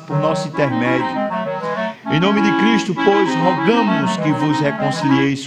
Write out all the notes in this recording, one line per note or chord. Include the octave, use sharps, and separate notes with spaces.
D#3 F#3
C#4 E4
C4 D#4
C#4 E4
C4 D#4
G#3 C4
F#3 A3
D#3 F#3
E3 G#3
F#3 A3
A3 C#4
A3 C#4
C#4 E4
C#4 E4
C#4 E4
C4 D#4
C4 D#4
C#4 E4
C4 D#4
A3 C#4
F#3 A3
E3 G#3
D#3 F#3
C4 D#4
C4 D#4
A3 C#4
G#3 C4
E3 G#3
D#4
C#4 E4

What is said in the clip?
por nosso intermédio. Em nome de Cristo, pois, rogamos que vos reconcilieis